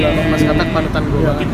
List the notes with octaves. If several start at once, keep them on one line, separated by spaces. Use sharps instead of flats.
D#3
D#3
D3